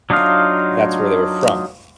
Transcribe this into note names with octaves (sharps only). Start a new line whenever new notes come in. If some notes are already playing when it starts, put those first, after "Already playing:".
F#3 D4 D#4 F4 F5